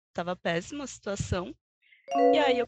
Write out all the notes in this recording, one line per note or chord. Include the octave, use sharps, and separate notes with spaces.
C#4 B4 C#5 F5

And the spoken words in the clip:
estava péssima a situação. E aí eu